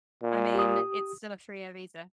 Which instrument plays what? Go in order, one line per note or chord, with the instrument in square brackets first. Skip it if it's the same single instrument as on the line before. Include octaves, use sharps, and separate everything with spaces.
[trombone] A#2
[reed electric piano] G4 D#6